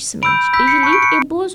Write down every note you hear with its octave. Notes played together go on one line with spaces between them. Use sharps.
B5 E6 G6 D7
B5 E6 G6 B6
C#7
A5 C#6 F#6 C#7
D7
C#7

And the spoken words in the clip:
sementes. E ali é boas